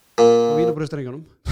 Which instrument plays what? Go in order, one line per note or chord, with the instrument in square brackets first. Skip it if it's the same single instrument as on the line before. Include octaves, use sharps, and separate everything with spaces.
[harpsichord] A#2